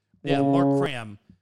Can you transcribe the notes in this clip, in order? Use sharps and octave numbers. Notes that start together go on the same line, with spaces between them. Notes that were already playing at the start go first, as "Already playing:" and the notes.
C#3